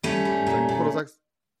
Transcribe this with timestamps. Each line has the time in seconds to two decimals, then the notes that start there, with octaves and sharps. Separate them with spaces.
0.03 G3 A3 C#4
0.25 G3
0.47 A#2
0.69 A#2